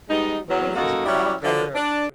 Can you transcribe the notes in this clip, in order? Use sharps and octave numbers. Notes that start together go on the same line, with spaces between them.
G3 G#3 B3 D#4
E2 F#3
F#2 A#3 D#4 F#4 A4 F5
F#3 G3 C#4 E4
D3 F3 F#3
D4